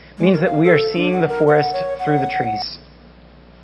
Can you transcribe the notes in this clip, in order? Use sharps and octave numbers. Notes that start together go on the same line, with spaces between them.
G#3
A#4
F5
A4
D4
F#5
A#4
F#5
C#5
F#5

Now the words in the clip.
means that we are seeing the forest through the trees.